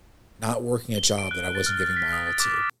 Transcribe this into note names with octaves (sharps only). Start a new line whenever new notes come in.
G7
D7
F#6
A6
F6
A6
B6
D#6
A6
D6
D6